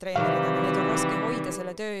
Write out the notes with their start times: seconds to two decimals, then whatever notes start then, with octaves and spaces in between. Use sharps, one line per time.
0.16 C3 D#3 E3 F#3 G3 G4 F5